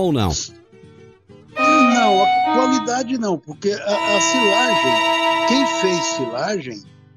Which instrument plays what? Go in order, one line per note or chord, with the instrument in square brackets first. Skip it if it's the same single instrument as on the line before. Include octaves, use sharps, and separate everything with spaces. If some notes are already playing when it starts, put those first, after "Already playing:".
[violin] C4 D#5
F#5
D#4
[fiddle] E4 A#5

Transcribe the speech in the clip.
ou não? Não, a qualidade não, porque a, a silagem, quem fez silagem